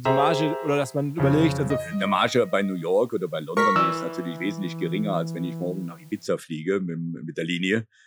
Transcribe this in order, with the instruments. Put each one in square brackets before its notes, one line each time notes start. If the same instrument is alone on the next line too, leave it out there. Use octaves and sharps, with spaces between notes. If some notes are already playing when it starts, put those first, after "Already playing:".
[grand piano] G4 G#4 C5 E5 A#5
F2 C#3
D#5
[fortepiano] A#4 [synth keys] C#6 B6
[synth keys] E3 [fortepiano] E6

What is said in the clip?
die Marge oder dass man überlegt, also. Eine Marge bei New York oder bei London ist natürlich wesentlich geringer, als wenn ich morgen nach Ibiza fliege mit, mit der Linie